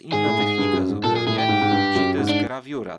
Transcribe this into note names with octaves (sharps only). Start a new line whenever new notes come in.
G#2 G#4
A2
G#2
G2
F#2
G#2
A#2 A4
G#4
A2 G#4
G4
G#2
G#2
G2
F#2
G#2
D4